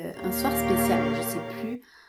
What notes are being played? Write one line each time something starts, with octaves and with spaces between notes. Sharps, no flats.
D#2 A#2 G4 A#4 C#5 F5